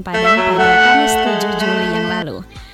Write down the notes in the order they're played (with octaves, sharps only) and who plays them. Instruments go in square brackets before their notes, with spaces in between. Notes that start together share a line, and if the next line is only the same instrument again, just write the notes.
[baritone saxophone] A3
[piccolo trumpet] E5
[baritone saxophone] F#3
[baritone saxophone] A3 [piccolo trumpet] F#5
[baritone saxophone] G#3
A3
A3